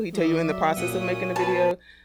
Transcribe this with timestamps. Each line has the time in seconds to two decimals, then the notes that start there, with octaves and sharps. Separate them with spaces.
0.18 D5 E5
0.76 F#2 A#2 C#4 F#5 D#6
1.36 B3 B4 A5